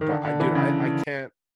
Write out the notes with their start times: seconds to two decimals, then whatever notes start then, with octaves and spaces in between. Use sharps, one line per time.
0.01 D#3
0.09 D3
0.25 D3
0.40 E3
0.55 C#3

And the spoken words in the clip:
But I, dude, I I can't